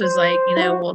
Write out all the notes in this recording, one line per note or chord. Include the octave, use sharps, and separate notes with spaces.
C5
E4
F#4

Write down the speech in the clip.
was like, you know, well,